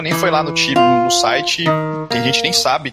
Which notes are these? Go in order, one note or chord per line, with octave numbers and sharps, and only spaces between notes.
E3
F4
D#3
A#3